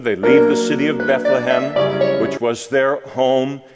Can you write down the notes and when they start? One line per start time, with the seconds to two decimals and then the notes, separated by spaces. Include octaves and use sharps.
0.23 F#3 A#3 D4 A#4
1.00 B4
1.25 D5
1.51 E5
1.76 F#2 C#3 G3 C#4 E4 D5
2.01 C#5